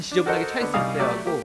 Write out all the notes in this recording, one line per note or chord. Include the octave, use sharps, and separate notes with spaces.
D4
F#4 A4 A#4 C5 D#5 F#5
D3 B3
C2 G3 D#4 G#4 F5 D#6
F#3 A3 G4 D5 E5
A#3 G4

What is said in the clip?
지저분하게 차 있을 때하고